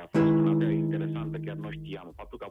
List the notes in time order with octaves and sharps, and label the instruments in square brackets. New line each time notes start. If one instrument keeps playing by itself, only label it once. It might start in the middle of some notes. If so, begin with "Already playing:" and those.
[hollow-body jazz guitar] D#3 G#3 E4 B4 C#5